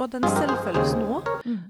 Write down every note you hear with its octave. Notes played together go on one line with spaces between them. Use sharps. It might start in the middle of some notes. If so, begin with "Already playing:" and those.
G2 F3 G#3 C4 F4 G#4
G4 A#4
G#4 C5
D#2 C#3 G#3 C4 G#4 C5
A#4 C#5